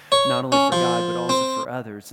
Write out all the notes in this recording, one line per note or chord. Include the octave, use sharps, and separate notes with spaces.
C#5
C#4
F3
C4